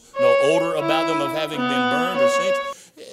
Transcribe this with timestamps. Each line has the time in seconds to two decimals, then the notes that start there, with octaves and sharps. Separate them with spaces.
0.16 C#5
0.80 E4
1.55 B3
2.17 C#5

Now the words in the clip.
no odor about them of having been burned or singed.